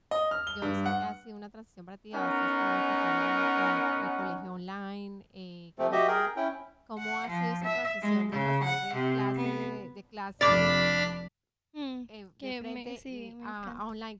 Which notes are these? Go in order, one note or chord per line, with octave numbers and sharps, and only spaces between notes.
D#5
F6
G7
G2
F#5
B3 C#4 D#4 A#4 F#5
C3 F3 A3 C4
F#4 G4 D#5 E5
G#4 A#4 G5
C#4 E4 G5
F#5
F3
E5
G#3
C#3
F#5
C3
B3
F1 F2 D4 D5 B5 D6 F6 A6